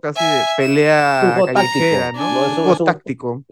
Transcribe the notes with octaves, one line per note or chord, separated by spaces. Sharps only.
E5 G#5
E7
A#5
D4 G#5